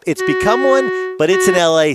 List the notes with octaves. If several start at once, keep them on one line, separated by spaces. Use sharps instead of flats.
F#4
F#4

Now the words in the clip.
It's become one, but it's an LA